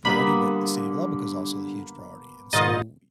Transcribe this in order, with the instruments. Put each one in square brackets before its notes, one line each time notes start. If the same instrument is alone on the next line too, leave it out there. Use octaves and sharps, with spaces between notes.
[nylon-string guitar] D3 G3 [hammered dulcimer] A#3 B3 [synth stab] B5
[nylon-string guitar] G#2 D#3 [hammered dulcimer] D#4 F4 [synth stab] D#5 A6